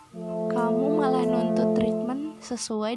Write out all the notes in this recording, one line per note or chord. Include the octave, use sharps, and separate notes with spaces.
F3 A3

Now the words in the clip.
kamu malah nuntut treatment sesuai